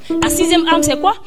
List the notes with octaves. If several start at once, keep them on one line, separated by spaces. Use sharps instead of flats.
E4
D4
E4
D4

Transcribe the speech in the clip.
La sixième arme, c'est quoi?